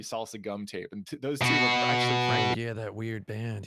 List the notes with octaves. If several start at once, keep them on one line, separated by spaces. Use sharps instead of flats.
B2 F#4